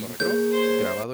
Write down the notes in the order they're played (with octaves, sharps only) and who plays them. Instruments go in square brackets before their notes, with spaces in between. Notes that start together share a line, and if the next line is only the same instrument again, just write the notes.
[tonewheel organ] A#3 G#4 C#5 [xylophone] G6
[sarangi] C5